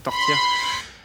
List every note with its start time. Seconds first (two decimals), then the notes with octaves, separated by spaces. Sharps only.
0.11 B5 C6